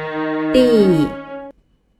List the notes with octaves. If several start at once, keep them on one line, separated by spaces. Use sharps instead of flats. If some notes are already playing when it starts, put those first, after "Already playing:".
Already playing: D#3 D#4
C#4